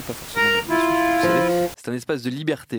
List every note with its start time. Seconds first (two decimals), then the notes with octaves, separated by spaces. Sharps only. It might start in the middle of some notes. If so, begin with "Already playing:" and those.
0.36 A#4 A#5
0.69 E4 F4
1.23 F3